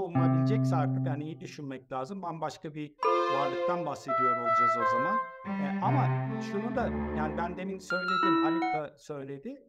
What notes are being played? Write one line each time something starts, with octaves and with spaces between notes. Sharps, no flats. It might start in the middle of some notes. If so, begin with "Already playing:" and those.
C3
F4 A4 C5 B5
E5
E5
C5
G3
C3
A3
D2
F6
E6
E4
F#5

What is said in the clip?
olunabilecekse artık yani iyi düşünmek lazım. Bambaşka bir varlıktan bahsediyor olacağız o zaman. E, ama şunu da yani ben demin söyledim, Haluk da söyledi.